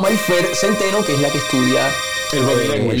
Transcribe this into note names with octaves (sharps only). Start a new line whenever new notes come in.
C5 D#5 D6 A#6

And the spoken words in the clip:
Marifer Centeno, que es la que estudia. El body language.